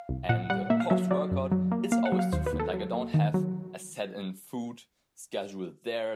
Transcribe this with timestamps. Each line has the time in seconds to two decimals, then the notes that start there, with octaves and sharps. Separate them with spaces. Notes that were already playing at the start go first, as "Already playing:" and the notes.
Already playing: F5
0.09 C2
0.29 A#2 F#5
0.50 G3 F#5
0.70 A#3 E5
0.80 F5
0.90 F#3 E5
1.11 F#3 D5
1.31 F#2
1.52 F#3
1.72 A#3
1.92 A#3 F5
2.05 F#5
2.12 F#3
2.19 F5
2.32 D#2 C5
2.46 B4
2.53 D#2
2.60 A4
2.73 F#3
2.93 A#3
3.14 D#3
3.34 F#3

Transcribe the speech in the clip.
And uh, post workout, it's always different. Like I don't have set in food schedule there.